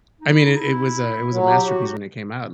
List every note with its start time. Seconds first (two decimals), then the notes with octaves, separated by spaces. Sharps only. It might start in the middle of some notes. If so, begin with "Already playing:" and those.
0.21 D#4
0.33 E4
0.45 D#4
0.57 E4
1.32 F#3
1.50 G4
1.69 F#4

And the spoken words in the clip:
I mean, it, it was a it was a masterpiece when it came out.